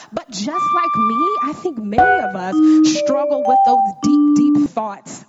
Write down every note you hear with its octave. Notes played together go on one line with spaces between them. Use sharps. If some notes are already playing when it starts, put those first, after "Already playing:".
D6
B4 F#5
D#4
D5
G5
D4